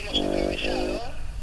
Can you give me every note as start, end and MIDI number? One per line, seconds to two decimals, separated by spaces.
0.11 0.51 31
0.61 0.96 32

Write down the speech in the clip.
hemos atravesado